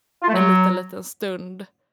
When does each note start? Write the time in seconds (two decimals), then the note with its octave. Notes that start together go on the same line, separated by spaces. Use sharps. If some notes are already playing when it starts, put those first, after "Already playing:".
0.22 F4
0.28 A3
0.33 F#3